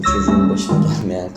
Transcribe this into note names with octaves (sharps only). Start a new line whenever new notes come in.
C#2 C#5 E6 A#6
G3 A3 C#4
D#3 G#3 F4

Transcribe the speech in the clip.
bir çocuğun başına gelmeyen